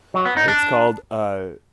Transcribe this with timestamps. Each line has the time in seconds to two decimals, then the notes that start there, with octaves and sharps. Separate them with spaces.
0.14 F#3
0.25 B3
0.37 D#4
0.48 D4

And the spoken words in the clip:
Okay. It's called uh,